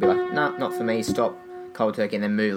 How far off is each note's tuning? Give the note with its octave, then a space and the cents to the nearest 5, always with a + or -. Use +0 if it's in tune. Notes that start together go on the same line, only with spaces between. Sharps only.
F#4 -40